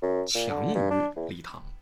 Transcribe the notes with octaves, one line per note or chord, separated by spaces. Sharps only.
F#2
A#2
D3
G2
D4
E2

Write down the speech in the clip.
强于李唐。